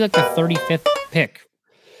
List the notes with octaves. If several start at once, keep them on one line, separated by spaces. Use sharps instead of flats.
B2 G3 A#3 B4
C5
D5
C#5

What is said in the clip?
like the 35th pick.